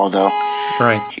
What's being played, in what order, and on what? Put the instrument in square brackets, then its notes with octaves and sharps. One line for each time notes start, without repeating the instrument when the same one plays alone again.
[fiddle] G#4 B5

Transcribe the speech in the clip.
Although, right,